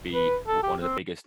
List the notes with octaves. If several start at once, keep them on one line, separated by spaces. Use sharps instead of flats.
B4
A4
G4
C4